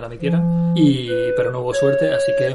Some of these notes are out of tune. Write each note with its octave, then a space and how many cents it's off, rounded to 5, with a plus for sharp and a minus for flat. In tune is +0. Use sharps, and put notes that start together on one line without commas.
F3 -45
B4 +15
C#5 -5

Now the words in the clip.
la admitieran. Y, pero no hubo suerte, así que